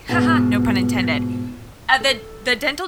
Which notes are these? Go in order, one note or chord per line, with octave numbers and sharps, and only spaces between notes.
G#2 B2 B3 F4 A5
A4